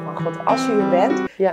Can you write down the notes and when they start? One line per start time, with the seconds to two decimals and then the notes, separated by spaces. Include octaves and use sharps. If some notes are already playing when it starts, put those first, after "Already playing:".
Already playing: E3 G3
0.19 E3
0.49 C4
0.80 G3
1.10 F#4